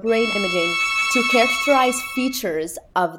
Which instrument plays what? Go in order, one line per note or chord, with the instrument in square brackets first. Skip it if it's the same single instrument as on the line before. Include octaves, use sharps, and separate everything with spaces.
[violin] C#6 E6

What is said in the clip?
brain imaging, to characterize features of